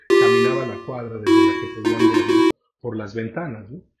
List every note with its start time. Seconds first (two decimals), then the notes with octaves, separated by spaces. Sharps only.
0.10 F4 G4
1.27 E4 F#4
1.85 D#4 F4
1.99 E4 F#4
2.14 D#4 F4
2.29 E4 F#4